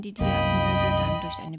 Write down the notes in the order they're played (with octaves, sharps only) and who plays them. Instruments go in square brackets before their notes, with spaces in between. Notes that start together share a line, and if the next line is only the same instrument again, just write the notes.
[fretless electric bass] C2 F#2 A#3 [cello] D#5 [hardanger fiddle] G5 B5